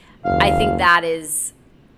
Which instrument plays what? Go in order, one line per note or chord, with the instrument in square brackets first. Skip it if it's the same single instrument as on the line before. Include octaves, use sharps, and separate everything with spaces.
[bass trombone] F#1 [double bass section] D#2 [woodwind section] F5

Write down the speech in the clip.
i think that is